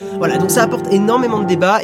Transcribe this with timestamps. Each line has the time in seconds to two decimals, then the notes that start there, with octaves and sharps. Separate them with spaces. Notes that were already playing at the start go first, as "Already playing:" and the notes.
Already playing: G3 A3
0.23 F3
0.31 D#3
1.12 D#3
1.19 F3
1.26 D#3
1.32 F3
1.40 D#3